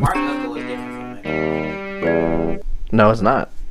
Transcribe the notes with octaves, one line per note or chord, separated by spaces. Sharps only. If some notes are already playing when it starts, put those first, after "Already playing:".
C4 D4 G4 A#5
B2
D#2 G3
E2 G#4 B4 D5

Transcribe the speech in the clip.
Marc Ecko is different from Ecko Unlimited. No, it's not.